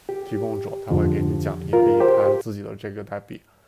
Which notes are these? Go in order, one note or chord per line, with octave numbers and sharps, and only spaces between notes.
G4
F2 D3 F3
F4 A#4
G4 C5